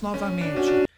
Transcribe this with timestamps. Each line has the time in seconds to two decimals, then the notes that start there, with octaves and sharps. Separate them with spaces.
0.14 C#4
0.41 D4
0.55 C#4 F#4
0.68 D4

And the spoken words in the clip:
novamente